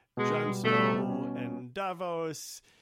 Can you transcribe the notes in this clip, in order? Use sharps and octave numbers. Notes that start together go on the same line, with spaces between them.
B2 G#3
B2
G3
B2 A3
G3
B2
C#4